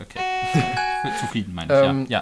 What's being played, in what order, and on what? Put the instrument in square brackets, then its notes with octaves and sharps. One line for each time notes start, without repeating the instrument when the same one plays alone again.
[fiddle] F#4
[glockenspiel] G#5 F#6 G#6